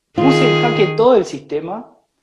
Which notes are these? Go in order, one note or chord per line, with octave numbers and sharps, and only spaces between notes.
D#3 F4 G#4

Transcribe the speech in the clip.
puse en jaque todo el sistema